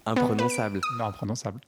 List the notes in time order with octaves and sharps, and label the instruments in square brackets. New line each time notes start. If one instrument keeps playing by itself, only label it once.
[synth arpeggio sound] B3
B4
D7
D#6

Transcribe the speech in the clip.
Imprononçable. Non, imprononçable.